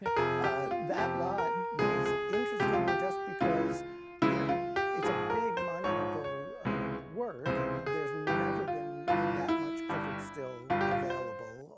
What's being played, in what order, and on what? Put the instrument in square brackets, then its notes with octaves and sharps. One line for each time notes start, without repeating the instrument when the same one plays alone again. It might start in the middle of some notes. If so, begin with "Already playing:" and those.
[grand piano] A#4
F2 C3 F3 G#4
G4
F4
F2 C3 F3 G4
A#4
C#2 C3 F3 G#3 G#4
G#4
G#4
C#2 C3 F3 G#3 G4
F4
G4
C#2 C#3 E3 G#3 F4
C#2 C#3 E3 G#3 E4
F4
G4
A#1 G#2 F3 G#4
A#4
C5
A#1 G#2 F3 C#5
C#5
C#2 C3 E3 G#3
C#2 C3 E3 G#3 C5
G#4
G1 G2 E3 G4
F4
G1 G2 E3 F4
E4
G1 G2 G3
G1 G2 G3 F4
G4
F4
C5